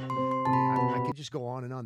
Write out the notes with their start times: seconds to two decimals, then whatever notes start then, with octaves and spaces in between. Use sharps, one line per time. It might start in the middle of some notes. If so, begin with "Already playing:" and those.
Already playing: C3
0.10 C6
0.16 C4
0.31 C6
0.45 C3 A5
0.53 B5
0.76 B2 B5